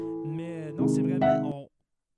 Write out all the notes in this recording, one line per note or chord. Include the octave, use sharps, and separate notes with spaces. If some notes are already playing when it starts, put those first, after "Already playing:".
Already playing: A2 E3
C3 D#3 G#3
E5 F#5